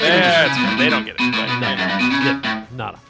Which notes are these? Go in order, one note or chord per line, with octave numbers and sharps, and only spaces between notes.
A3
G3
F#3
E3
C#3
B2
G2
A2
B2
A2
B2
A2
B2
G2
F#2
G2
B2
C#3
C#3
A2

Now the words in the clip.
They don't deserve- That's right. They don't get it, but No. you know. Zip. Nada.